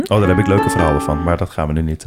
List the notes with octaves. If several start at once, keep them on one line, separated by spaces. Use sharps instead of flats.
C#4
A4
G4